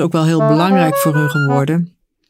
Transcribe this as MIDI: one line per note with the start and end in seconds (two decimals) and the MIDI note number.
0.39 0.55 57
0.56 0.66 63
0.70 0.88 60
0.91 1.09 73
1.13 1.30 71
1.34 1.46 89
1.48 1.59 59